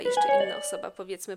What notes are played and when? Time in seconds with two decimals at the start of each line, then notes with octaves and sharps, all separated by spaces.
0.05 B4
0.17 G#5
0.29 C#5
0.40 D5